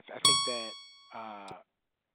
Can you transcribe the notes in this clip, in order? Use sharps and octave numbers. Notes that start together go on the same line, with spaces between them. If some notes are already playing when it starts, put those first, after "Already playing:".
C#6